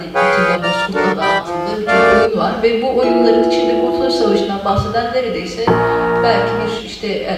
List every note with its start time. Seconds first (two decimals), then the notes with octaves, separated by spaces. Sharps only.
0.15 G#4 B4 C#5 F5 G5
0.63 D5 A#5 F6
0.95 D4 F#4 A4 A#4
1.21 G3 G5 B5
1.46 F3
1.87 F#2 A3 D5 F5
3.03 E4 F4 B4 E5 G#5
4.69 D#6
5.67 A#1 A#4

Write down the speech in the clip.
Atilla Bozkurt adı altında birçok oyun var. Ve bu oyunların içinde Kurtuluş Savaşı'ndan bahseden neredeyse belki bir işte